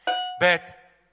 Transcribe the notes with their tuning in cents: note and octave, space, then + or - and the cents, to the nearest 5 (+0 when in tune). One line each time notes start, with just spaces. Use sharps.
F#5 -20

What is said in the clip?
Bet